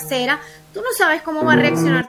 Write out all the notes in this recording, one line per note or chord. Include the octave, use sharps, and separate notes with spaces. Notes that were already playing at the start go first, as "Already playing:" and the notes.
Already playing: D#3
B2
D#3
E3
E3